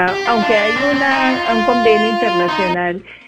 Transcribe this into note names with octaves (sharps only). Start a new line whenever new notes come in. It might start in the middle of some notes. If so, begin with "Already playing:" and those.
G4
F4
D4
C4
C4
D#4
F4
F4
D#4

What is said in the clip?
aunque hay una, un convenio internacional